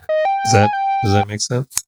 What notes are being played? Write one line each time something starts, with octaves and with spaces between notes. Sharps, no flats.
D#5
G5
G#5
G5